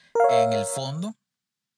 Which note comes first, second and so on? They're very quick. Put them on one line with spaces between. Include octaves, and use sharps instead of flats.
A#4 F5 C#5 E5